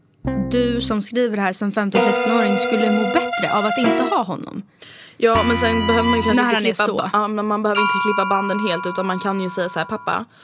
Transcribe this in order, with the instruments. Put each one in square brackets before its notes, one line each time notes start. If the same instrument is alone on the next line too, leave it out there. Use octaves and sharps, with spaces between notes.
[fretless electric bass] C2 C4
[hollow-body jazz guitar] A#3 B3 A#4 [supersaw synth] F5
[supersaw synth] F5
[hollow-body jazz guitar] A#3 E4 F#4 [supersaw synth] E5
[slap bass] F2 [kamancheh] B5
[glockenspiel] B5 C#6 F6 D7 F7